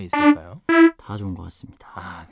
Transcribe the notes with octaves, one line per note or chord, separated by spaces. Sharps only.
D4
E4